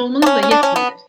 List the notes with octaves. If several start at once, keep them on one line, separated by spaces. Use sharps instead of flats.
D4
C#4
C#4
D4
C#4
B3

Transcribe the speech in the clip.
olmanız da yetmedi.